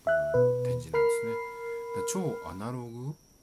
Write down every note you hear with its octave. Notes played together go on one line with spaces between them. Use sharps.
E5 F#6
B2 B4
A#4 B5 F6 C7